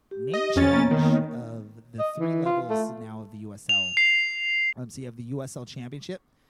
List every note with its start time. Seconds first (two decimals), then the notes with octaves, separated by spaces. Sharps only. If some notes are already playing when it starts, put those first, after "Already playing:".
0.11 G4
0.34 D#5
0.56 F2 C#4 A6
0.73 A#3 B3 C#5
0.91 D#3
1.99 D#5
2.19 E3
2.46 F4
2.70 A3
3.69 F7
3.97 C7